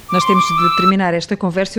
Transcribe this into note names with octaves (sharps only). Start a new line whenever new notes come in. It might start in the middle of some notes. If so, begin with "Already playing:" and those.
D6
C6
D6
D6
E6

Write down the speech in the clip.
Nós temos de terminar esta conversa.